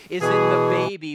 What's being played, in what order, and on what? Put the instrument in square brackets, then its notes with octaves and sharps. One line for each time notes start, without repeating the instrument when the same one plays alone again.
[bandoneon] B2 E3 [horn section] G#4